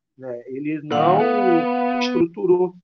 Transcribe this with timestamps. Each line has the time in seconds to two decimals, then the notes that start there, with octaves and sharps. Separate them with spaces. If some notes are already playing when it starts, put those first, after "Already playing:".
0.92 A#2 D#3 F5 F#5
1.19 B3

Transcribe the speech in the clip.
né? ele não estruturou.